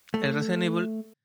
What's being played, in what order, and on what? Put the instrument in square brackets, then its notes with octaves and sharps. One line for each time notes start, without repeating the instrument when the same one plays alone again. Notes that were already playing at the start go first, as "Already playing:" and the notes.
[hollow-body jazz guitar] A3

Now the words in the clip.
el Resident Evil,